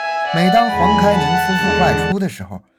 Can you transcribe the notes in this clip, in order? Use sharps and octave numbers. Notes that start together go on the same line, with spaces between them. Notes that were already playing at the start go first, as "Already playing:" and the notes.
Already playing: E5 G#5
D5 F#5
E2 D3 G#3 G#5 B5
F#5 A5
E2 D3 G#3